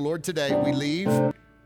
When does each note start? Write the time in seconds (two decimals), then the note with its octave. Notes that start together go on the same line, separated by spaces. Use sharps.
0.49 E2 C3 G3 D4
1.05 C3 A3 D4 C5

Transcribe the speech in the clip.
Lord, today we leave